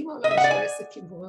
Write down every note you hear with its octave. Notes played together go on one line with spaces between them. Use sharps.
D#5
E5
F#5
D5
G#5